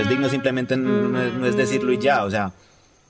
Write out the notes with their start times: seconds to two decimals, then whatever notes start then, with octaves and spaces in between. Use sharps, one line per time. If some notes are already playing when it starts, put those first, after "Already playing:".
Already playing: C#4
0.84 G#3
1.14 F#3
1.45 G#3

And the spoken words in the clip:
es digno simplemente, no es, no es, decirlo y ya, o sea,